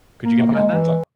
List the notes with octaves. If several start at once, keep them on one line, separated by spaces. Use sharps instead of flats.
A#3
G#3
E3